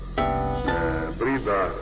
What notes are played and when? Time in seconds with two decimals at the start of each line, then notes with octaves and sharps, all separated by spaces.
0.18 C2 G2 A#3 B3 C#4 E5
0.68 A5